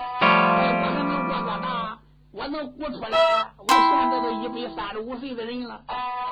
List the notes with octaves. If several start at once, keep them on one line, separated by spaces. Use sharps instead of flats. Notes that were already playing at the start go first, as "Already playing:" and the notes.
F3 G3 A3 F4 C#5
E5
E4 G5 C6